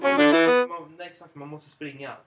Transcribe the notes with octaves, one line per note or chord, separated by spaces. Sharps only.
C#4
D3 D4
E3 E4
B3